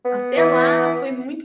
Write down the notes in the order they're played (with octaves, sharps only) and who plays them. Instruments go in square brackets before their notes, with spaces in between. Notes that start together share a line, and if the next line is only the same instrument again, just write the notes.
[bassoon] B3
[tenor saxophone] E3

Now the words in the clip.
Até lá foi muito